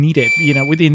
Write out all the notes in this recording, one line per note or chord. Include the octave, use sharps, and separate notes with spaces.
D7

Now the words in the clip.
need it. You know, we didn't